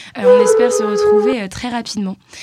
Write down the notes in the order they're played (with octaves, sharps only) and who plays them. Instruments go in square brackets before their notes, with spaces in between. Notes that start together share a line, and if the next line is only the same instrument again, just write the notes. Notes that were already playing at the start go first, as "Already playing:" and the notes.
[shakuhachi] B4
G#4
A4
G#4